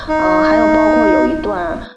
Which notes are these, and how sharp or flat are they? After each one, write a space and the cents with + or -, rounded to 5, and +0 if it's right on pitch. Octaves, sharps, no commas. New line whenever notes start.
D#4 +0